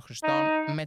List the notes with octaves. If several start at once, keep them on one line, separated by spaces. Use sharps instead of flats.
D#4